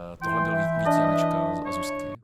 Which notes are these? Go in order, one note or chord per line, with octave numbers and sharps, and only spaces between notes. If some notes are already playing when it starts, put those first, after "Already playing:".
E3 G5 C6
E5
D4 D#5
C#5